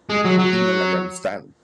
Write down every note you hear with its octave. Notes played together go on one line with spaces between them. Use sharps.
G#3
F#3
F#3